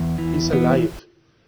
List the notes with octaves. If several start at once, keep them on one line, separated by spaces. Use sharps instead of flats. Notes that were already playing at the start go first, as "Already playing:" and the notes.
Already playing: E2
E3
E3 B3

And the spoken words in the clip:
is alive.